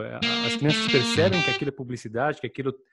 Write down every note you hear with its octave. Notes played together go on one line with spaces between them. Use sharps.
A#3
A3
A#3
G#2
G4